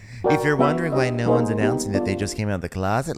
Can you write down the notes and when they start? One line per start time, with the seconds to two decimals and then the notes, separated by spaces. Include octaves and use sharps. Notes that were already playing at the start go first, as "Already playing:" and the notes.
0.24 F#4 A#4 D5 G5
0.59 B3 D4 F#4 B4 E5
0.92 D4 G4 C5 D#5
1.26 A#3 D#4 G#4 C5 D#5
1.61 B3 D#4 G4
1.94 B3 D4 F4 A4 D5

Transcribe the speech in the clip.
If you're wondering why no one's announcing that they just came out of the closet